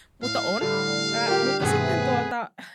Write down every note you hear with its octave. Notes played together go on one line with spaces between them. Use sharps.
A2 F5
A2 D3 G3 A4 F5
F4 G4 A#4
G2 B2 D#3 A3 B3 C4 G#4 B4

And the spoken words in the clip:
mutta on. Äh, mutta sitten tuota,